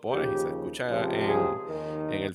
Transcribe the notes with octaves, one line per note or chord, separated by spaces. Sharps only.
D#2 C#3 F3 G4
C#2 C3 F3
G#4
D#2 D#3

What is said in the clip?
pones y se escucha en, en el